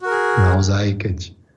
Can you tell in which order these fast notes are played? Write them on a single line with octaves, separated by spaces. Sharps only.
F#4 A#4 G#4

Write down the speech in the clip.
Naozaj, keď